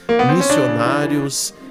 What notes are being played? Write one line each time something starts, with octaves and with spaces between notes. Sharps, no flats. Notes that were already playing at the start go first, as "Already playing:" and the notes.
A#3
B3
C4
C#4
C#3 D4
C#3
E3
E3